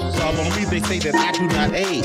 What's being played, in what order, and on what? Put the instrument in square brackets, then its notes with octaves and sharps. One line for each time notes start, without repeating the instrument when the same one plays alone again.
[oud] E3 D4 D#4
G#2
[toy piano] E4
[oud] F3 G#3 B3